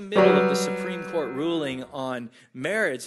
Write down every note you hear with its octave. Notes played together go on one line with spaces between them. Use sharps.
F#3 G3 B4 D5 C#6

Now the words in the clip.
middle of the Supreme Court ruling on marriage.